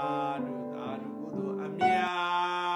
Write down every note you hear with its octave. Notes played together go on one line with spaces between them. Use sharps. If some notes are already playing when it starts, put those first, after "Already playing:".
Already playing: D3 C5
B3
A2
G3
A2 F#5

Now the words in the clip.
ဓုသာဓုကုသိုလ်အမြတ်